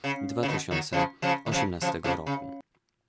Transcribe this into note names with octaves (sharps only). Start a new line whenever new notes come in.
C#3
C#3
B2 D#3
D#3 F#3
C#3 F3
C#3 F3
D#3
C#3 F3
C#3 F3
C#3 F3
C#3